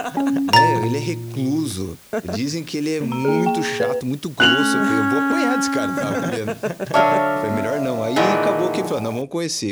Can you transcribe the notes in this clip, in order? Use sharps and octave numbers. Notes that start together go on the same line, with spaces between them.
C#4
A#2 A#5 A6
A#5
A#3 G#4
G5
B4
C#4 F#6 F7 F#7
D3 F#3 D4 C#5 E5 F5
A#2 D#3 E3 G#3 F#5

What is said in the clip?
né? Ele é recluso. Dizem que ele é muito chato, muito grosso. Eu falei, eu vou apanhar desse cara. Tava Eu falei, melhor não. Aí acabou que falou, não, vamos conhecer.